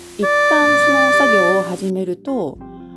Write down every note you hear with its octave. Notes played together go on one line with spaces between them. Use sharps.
D5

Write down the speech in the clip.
一旦その作業を始めると、